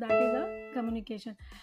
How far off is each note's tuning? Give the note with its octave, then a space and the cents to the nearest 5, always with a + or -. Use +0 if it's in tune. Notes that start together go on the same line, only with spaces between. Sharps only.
A3 -25 E5 +5